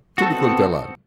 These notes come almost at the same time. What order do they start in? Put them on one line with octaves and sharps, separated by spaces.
F#4 A4 C4 B3